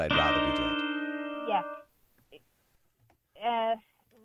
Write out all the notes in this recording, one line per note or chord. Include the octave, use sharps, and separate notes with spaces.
D4 D#4 A#4 C5 D#5